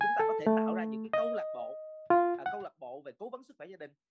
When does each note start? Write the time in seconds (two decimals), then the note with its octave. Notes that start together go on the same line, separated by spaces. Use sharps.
0.01 G#5
0.20 A4
0.47 A3
1.13 D#5
2.10 F4
2.46 F#5